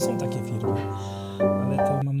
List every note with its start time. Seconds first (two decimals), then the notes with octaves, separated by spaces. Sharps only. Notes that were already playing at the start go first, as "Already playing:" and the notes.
Already playing: A#2 G3 C5
0.64 G2 G3
1.40 G2 G3 D5
1.78 D5 G5